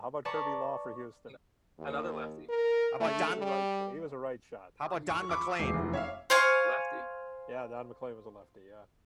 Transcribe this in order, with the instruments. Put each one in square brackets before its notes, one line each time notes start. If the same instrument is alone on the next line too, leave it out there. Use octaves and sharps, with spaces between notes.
[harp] B4 D5 A5 A#5 C#6 D6
[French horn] D#2
A#4
A3
G3
[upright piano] C#6
B5 C#6 D6 E6
E1 C7
F1 E2
C#5 E5 F5
[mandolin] C5 F5 G#5 C#6